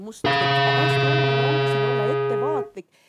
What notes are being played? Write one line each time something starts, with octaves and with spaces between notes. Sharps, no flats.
G#4 F5